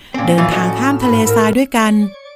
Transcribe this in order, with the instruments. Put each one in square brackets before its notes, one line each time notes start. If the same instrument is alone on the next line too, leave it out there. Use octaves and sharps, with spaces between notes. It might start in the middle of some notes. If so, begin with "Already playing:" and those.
[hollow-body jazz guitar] A#2 C4 [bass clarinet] C#4
[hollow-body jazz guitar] A2 E3 F4
A2 F#4 D#5
[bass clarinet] G#2 [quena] B5
[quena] A#4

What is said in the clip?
เดินทางข้ามทะเลทรายด้วยกัน